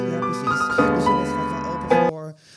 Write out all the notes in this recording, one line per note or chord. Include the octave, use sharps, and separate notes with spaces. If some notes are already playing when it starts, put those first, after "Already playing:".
Already playing: B2 G3 B3
D6
D#6
F6
D#6
F6
D#2 D3 G#3 B3 D#6
B5
F3 B3 G#5